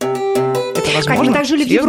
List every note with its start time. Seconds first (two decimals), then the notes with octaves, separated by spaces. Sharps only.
0.01 C3
0.15 G4
0.35 C3
0.55 B4
0.75 A4
1.16 C3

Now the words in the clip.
это Кать, возможно? мы так жили в Серьезно?